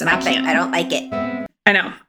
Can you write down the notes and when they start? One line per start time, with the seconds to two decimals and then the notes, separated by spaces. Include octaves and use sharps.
0.11 C4 F#4 E5
1.12 G#3 B3 C4 E5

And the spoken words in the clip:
And I can't. I don't like it. I know.